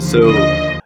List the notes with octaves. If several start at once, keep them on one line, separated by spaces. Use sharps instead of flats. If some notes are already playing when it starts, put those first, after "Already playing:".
Already playing: D#2 D3 F3
D#5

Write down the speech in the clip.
so